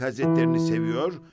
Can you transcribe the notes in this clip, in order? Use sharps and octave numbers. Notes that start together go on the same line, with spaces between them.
E3